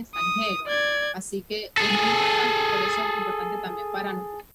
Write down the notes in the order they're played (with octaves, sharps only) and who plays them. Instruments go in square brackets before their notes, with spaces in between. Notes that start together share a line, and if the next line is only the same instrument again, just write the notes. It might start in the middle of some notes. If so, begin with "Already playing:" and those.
[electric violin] D#6
D5 G#6
[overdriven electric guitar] G#4 A4